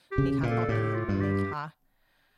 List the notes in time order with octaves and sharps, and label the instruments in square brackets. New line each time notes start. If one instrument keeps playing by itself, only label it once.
[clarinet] G4
[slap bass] C#3
A#2
[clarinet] A4
[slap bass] A2 [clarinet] G4
[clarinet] F4
[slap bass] G2
[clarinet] G4